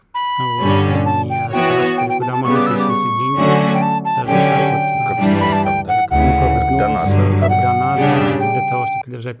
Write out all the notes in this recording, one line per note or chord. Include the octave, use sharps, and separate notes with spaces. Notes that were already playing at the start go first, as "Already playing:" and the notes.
B5
G2 D3 G3 C#4
A5
G5
E3 B3 F#4 C#5 G5
G5
G5
A5
A5
C#3 G3 B3 C#6
D6
E6
D6
C#6
D3 F#3 A3 C#4 F#4
G5
A5
A5
D3 F#3 C#4 G4 G5
G2 E3 G3 D4
B5
A5
G5
F#5
D2 C#3 E3 F#5
G2 D3 F#3
E5
F#5
C#3 G3 D4 G4
G5